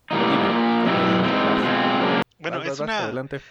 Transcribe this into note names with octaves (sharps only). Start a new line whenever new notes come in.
A2 E3 G3 A#3 D#4
A#2 F3 A#3
B2 F#3 B3 E4 G4
E3 G#3 C4 D#4
B2 G#3 C4 F4
C#3 F#3 A#3 D4